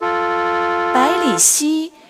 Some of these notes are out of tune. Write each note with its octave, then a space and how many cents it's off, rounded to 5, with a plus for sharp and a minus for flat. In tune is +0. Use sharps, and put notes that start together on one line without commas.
F4 +0 A4 +0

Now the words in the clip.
：“百里奚